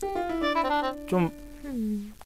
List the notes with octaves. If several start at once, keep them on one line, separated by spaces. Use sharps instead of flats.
G4
F4
E4
D4 D5
E4
C4
D4
C4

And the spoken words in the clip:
좀 음.